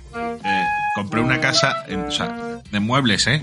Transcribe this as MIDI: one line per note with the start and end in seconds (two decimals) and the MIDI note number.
0.12 0.32 58
0.45 0.95 80
1.10 1.54 51
1.55 1.77 76
1.87 2.11 50
2.18 2.53 58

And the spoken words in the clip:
Eh, compré una casa, en- o sea, de muebles, ¿eh?